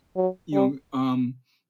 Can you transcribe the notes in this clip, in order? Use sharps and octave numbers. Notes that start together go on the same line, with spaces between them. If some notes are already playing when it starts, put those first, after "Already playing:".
F#3
G3